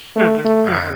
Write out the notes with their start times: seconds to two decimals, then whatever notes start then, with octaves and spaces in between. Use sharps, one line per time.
0.16 A3
0.45 A3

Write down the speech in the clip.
嗯嗯嗯嗯。